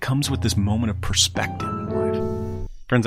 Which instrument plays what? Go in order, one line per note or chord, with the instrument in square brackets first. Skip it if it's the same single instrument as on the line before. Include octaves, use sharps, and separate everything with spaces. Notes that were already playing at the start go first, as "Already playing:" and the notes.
[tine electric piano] F2 A#2
[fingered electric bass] F#2 D#3 C#4 [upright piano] G5
[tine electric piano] A2 G#3 [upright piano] E6
[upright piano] A3 F#4 A4